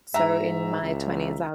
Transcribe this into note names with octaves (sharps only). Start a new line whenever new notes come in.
G#2 E5 A#5
C#2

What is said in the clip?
so in my 20s, I